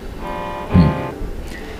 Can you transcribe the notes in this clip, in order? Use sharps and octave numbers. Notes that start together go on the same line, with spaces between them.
F3 G3
C3 E3 F3 G#3 D4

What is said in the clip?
うん、